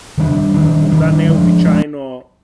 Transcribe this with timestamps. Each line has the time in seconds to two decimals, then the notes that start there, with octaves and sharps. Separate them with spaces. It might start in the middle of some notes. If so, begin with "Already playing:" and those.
0.18 D#3 G3 D4
0.54 D#3 G3 D4
0.92 D#3 G3 D4
1.29 F3 G#3 D4
1.66 G#3 D4